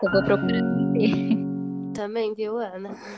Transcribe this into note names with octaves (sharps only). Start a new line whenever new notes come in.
F6
C#3 F#6
F#3 A#3
C#3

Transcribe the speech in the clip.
Eu vou procurar saber. Também, viu, Ana?